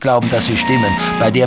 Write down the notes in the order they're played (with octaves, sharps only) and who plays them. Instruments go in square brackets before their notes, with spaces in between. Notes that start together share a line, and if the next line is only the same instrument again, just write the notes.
[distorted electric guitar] F2 A#2
[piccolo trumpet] A#5
G#4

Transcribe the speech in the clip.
glauben, dass sie stimmen, bei der